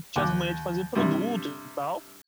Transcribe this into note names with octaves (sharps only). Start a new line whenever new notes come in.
D#2 G5 D6 F#6
G2 C3 G3